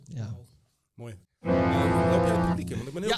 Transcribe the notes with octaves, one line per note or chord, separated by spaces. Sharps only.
A#1 F2 G#2 E3 F3